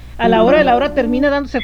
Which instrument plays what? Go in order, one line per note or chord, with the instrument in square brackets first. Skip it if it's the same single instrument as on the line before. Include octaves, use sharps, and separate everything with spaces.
[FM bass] F#3
F4
D4